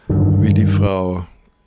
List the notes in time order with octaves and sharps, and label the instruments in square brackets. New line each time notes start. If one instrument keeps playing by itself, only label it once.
[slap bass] G2 D3 D#3